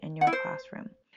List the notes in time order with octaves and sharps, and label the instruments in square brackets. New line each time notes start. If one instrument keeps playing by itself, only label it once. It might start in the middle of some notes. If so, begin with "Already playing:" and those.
[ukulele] F#5
E4
C5